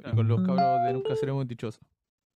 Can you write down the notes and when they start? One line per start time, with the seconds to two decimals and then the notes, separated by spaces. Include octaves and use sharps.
0.13 A2
0.37 F#3
0.58 F5
0.88 G4
1.05 A4